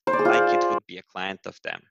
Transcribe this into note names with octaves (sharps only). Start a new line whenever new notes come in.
C5
D5
G#4
F4